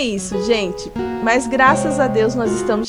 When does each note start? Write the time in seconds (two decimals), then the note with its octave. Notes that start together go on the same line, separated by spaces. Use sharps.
0.18 F#3
0.32 G#4 B4
0.96 A#3 F#4
1.67 C3 G#3 C5 C#5 G5
2.45 G#3 F4 F#4 A#4